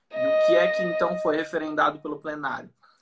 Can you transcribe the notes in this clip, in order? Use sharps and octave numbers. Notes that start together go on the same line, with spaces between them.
D#5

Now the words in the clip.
E o que é que então foi referendado pelo plenário?